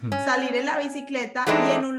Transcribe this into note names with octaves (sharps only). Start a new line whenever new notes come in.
C#4
E3 G#3 A3 C4 D4 D#4